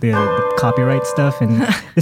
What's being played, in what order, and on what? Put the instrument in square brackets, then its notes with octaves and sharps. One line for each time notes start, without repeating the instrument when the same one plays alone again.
[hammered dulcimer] D4 C5 C6 [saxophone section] B4